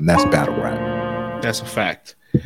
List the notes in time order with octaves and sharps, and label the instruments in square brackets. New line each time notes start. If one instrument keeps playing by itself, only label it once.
[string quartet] D2 A#2 F3 [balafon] D4 [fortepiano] C#5 G#5